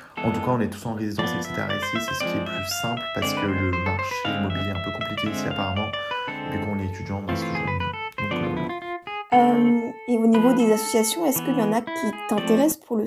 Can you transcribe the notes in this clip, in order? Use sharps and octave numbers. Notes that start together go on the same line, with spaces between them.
E3 G#3 B3 A4
F3 B3 D5
E5
D5
C5
E5
C5
F3 G#3 C4 D5
E5
F5
E5
D3 G#3 C4 D5
B4
C5
C5
A4
C5
B4
D3 G#3 C4 F5
E5
E5
E5
D5
D3 G#3 C4 E5
F5
D5
D5
B4
D3 G#3 C4 A4
E3 A3 C4 F4
F4
G#4
B4
B4
A4
C5
D3 F3 B3 D5
F4
E4
F4
F4
G#4
D3 A3 C4 A4
F3 B3 B4
A4
E3 B3
E4
G#4
F3 A3 C4 D5